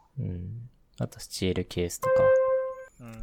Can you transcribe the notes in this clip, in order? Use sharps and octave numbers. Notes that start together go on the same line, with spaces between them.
C5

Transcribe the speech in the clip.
うん、あとスチールケースとか、うん。